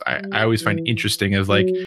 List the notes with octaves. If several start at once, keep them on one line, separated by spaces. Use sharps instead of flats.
G3
E3
F#3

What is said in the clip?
I, I always find interesting as like